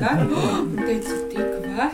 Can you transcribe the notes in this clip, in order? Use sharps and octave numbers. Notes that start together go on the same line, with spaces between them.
A3 D4 G4
A3 D4 G4
C4 E4 A#4
C4 E4 A#4
C4 G4 A#4 D5
C4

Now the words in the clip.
gads. Un teicu, tik